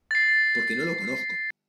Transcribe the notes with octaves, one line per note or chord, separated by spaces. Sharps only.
A6 C7